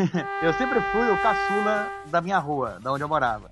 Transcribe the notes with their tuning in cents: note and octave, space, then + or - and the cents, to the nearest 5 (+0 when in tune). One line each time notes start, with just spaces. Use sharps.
G4 +15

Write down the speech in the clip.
eu sempre fui o caçula da minha rua, da onde eu morava.